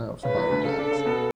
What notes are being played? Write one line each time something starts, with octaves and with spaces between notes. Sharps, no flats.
C#3 C#4 B4
E2 E3
D2 D3
C#3 C#4 A4
D3 D4
C#3 C#4
B2 B3